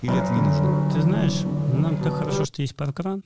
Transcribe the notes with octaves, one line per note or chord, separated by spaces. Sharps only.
F#1
D3
F#3
E2
F#1
D3
F#1
B2
G3